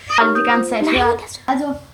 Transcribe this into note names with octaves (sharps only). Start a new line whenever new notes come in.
D#6
D#4 G4 A#4 C#5 C#6 F6
D#6 G6
F4 C5
D#4 G4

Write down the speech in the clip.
Also die ganze Zeit Nein, das- Also,